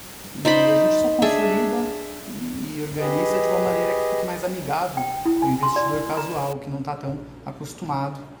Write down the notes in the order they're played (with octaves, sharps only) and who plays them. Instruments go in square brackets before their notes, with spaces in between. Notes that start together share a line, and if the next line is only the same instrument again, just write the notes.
[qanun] D#4 C5 D5 B5
D4 G#4 E5
[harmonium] G4 G#4 B4 D#5
[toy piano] G5
E4
G#5
C6
D5
A#5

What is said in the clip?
E a gente só consolida e, e organiza de uma maneira que fique mais amigável para o investidor casual que não está tão acostumado